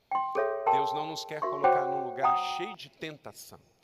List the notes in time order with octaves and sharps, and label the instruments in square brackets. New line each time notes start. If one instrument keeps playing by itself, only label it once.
[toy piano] G5 C6
G#4 A4 C#5 E5
G#4 A#4 G5 A5 C6
F#4 A#4 E5 C6 C#6
F#4 C5 C#5 F#5 G5 D6
F#5 G5 A#5 D#6